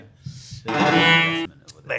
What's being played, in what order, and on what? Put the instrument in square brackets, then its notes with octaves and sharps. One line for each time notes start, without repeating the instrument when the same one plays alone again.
[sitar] A2
D3
G2
D3
E3